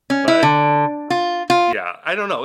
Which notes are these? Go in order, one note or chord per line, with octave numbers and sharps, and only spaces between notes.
C#4
E4
D3
F4
F4